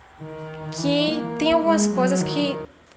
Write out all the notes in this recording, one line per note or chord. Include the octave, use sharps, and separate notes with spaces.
D#3
E3
A#3
G#3
F#3
D#3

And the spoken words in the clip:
que tem algumas coisas que